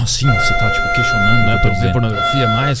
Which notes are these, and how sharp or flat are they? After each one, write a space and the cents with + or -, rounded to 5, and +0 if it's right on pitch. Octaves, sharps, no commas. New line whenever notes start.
F5 -10
F5 -35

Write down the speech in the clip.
assim? Você tá tipo questionando Não o é tô ver pornografia mais?